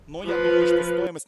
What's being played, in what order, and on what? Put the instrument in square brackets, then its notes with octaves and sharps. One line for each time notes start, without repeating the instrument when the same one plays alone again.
[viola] F3 B4